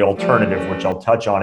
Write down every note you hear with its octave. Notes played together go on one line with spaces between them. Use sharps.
F3 G3 A3
E3 A3 C#4